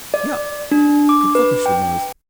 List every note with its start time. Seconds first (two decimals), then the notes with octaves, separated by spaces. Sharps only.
0.14 D5
0.71 D4
1.09 D6
1.35 B4
1.66 G5